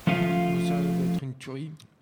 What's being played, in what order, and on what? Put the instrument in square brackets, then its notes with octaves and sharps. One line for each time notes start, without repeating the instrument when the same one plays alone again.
[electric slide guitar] F3 A3 C#4 F4 F5